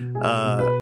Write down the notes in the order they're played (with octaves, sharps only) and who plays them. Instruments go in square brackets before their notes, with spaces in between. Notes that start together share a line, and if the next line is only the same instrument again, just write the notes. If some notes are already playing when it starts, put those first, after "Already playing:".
Already playing: [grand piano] B2
G#3 G#4
B2
B4